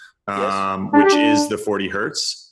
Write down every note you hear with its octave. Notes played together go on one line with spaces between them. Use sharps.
D4
G4
D4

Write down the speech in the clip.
Yes. um, which is the 40 hertz.